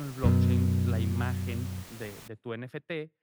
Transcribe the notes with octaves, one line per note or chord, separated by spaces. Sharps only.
F#2 B2